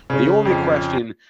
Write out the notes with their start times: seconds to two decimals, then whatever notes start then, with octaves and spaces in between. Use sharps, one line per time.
0.10 C#3
0.45 F2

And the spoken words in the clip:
the only question